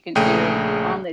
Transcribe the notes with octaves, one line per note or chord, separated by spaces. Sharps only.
A#1 C#3 A3 G#4 G5 D#7